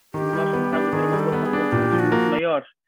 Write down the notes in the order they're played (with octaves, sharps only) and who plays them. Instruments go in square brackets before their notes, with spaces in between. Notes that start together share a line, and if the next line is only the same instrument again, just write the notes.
[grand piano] D#3 [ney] G4
[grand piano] G3
B3
D4
[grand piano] D#3 [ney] G#4
[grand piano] G3
[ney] A4
[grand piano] B3
[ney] G#4
[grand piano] D4
[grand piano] A#2 [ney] G4
[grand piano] F3
[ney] F#4
[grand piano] A#3